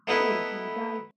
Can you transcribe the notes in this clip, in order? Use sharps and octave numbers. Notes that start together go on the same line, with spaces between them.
A3 B3 D#4 E4 B4